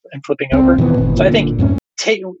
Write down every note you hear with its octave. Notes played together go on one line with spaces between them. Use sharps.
C#2 C4
A#2 D#3 E3 B3
G1
A#2 D3
F#2 A2 B3 C#4